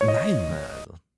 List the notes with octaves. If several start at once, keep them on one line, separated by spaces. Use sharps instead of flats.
C#5
D#5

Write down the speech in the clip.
Nein, Naja, also.